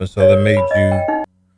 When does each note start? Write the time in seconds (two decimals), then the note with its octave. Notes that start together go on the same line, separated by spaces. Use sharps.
0.20 C#5
0.33 A#4
0.57 B5
0.71 D#5
0.92 G5
1.08 D#4